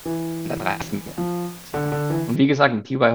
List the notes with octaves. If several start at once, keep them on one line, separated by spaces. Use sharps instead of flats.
E3
F3
D3
D3
E3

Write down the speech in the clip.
dann reißen wir. Ja. Und wie gesagt, T.Y.